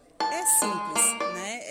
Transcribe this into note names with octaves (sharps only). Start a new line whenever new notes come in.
A5
G#3
A#3
D5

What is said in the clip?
É simples, né?